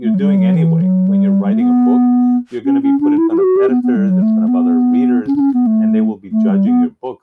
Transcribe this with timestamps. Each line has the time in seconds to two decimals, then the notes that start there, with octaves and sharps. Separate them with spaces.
0.03 A3
0.14 F#3
0.20 G3
0.38 F#3
0.55 E3
0.82 F#3
1.08 G3
1.44 G3
1.53 A3
1.60 B3
2.65 C#4
2.83 C#4
3.00 D4
3.18 E4
3.31 E4
3.38 G4
3.44 F#4
3.57 G4
3.70 B3
3.83 B3
3.96 G3
4.09 F#3
4.22 A3
4.48 B3
5.27 C#4
5.36 D4
5.40 C#4
5.54 B3
5.67 A3
6.32 A3
6.50 G3
6.67 B3